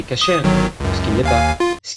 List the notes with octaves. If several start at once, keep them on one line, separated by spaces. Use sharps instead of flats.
D#6
G1 D#3 F#3
C#2 F#2
D#2 F5 G#5
F4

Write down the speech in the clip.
est kacher ou ce qui ne l'est pas, ce